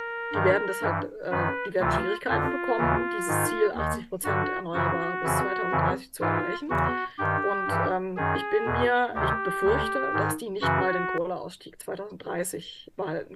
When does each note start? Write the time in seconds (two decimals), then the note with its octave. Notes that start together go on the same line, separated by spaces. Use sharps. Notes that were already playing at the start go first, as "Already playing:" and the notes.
Already playing: A#4
0.33 G2 D#3
0.82 G2 E3
1.31 F#2 D#3 B4
1.80 D2 C3 E3 F4
2.29 F2 D3 F4
2.78 D#2 C#3 E3
3.28 G#2 D#3
3.76 D#2 D#3
4.24 G2 D3 F#4
4.74 F#2 C#3 E3 F#4
5.24 F2 C#3 E3
5.72 F2 C#3 E3
6.21 G#2 E3 F4
6.70 E2 C#3 E3 F#4
7.18 G2 D#3 G4
7.67 G2 E3
8.16 F#2 D#3 G#4
8.65 E2 B2
9.14 D2 C3 D#3 G4
9.65 D2 D3
10.13 G#2 D#3
10.62 F#2 C#3 E3 F#4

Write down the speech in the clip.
die werden das halt, äh, die werden Schwierigkeiten bekommen, dieses Ziel 80 Prozent Erneuerbare bis 2030 zu erreichen. Und ähm, ich bin mir, ich befürchte, dass die nicht mal den Kohleausstieg 2030 behalten